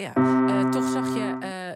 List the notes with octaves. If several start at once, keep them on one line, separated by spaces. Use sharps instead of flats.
C3